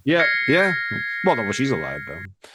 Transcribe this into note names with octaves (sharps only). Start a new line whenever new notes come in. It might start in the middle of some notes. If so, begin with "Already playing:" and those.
F6 G#6 A#6 C7 C#7